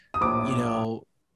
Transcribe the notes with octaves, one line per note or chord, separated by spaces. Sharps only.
D#6
A#1 A2 D6